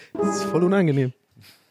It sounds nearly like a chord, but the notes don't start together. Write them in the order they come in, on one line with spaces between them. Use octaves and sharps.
E4 G#4 G3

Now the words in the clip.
Das ist voll unangenehm.